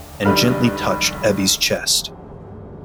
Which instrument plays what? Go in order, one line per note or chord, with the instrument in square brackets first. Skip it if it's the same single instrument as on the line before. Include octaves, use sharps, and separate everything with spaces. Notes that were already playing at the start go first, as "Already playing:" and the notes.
[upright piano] E1 B1 D3 G3 B4 F6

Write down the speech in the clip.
and gently touched Ebby's chest.